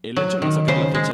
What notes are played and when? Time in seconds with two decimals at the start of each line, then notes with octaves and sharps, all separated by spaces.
0.16 F#3
0.42 D#3
0.68 C#3 C5
0.94 G#3